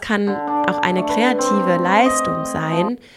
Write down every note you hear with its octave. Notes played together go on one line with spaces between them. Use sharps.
D3
D4
A3
B4
C4
D#5
F3